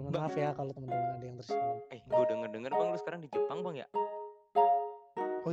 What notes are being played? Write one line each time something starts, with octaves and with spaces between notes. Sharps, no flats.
C#4 F#4 C#5
F4 B4 F5
C#4 G#4 C#5 F5
A#4 D#5 A#5
G#4 D#5 F#5 A#5
G#4 C#5 G#5
G#4 D#5 A#5
G#4 C#5 F5 A#5
D#4 F#4 A#4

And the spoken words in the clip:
mohon maaf ya kalau teman-teman ada yang tersinggung. Eh, gue denger-denger bang, lu sekarang di Jepang bang ya? oh